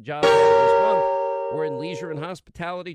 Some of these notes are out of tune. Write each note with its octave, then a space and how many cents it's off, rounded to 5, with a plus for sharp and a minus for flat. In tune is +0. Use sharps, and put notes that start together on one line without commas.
G4 +0 A#4 -15 C#5 +0